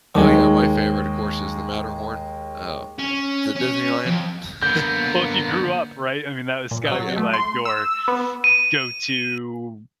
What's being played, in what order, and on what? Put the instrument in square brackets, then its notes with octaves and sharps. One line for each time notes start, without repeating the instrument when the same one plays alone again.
[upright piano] D#2 G#3
[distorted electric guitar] C#4
C#4
F2
[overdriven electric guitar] D3 B3 [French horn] A#3 [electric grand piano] G6
[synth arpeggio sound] A#2
F#3
A3
C6
E6
B3
[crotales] D#7